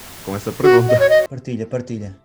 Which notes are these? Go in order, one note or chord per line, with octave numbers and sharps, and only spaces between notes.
F#4
D#5
C#5
D#5